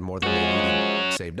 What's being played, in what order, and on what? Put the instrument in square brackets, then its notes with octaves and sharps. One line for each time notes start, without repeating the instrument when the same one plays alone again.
[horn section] F3 G#3 [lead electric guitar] C#4 F#4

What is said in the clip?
more than they needed saved